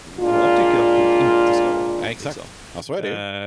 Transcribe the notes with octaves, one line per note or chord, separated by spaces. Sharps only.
A#2 G#3 D4 F4